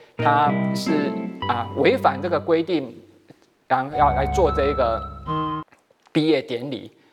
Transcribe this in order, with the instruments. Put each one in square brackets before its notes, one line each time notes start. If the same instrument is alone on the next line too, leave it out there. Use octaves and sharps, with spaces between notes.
[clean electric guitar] A#2 D#4 [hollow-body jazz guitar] A#4 D#5
[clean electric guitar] C3 E4 [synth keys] G3
[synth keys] F#3 G3 A3 [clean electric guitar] C4 E4 A4
[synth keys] G2 [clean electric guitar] B5
[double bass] G1 C#2 [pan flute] F#5
[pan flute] E6
[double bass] D#3 [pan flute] C6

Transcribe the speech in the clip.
他是啊违反这个规定，然后要来做这个毕业典礼。